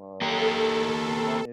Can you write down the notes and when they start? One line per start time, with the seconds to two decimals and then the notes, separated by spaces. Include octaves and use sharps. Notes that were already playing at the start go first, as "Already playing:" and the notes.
0.21 A#3 G4 A4